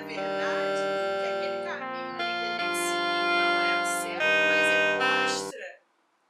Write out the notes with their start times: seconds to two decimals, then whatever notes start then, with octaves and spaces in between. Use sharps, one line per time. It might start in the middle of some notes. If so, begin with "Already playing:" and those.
Already playing: G2 D#3
0.17 G3
0.98 A#2 F3
1.78 C4
2.18 F4
2.59 G2 F3 F4
4.19 G2 D#3 D#4
5.00 C4